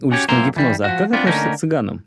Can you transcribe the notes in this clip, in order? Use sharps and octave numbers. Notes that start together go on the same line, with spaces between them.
C#4 F#4 G4 C#5
F#2 A#2 A#3 E4 C5 A#5
E3 G3
F3 F#4
B3 C4 D4 F4
D3 A3 A#3 C#4 D#4 A#4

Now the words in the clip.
уличного гипноза, а как ты относишься к цыганам?